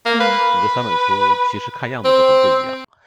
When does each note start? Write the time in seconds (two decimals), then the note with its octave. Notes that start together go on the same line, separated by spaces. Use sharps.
0.06 A#3
0.20 B4
2.04 C4